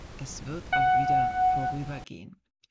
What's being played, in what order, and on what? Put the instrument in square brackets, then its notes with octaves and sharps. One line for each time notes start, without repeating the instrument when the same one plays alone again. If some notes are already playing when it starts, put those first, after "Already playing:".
[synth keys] F#5